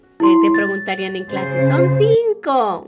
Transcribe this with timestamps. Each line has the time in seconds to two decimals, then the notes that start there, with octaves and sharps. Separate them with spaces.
0.20 E4 C6
0.54 A6
1.29 C#3 C5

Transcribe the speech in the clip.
Te, te, preguntarían en clase. Son cinco.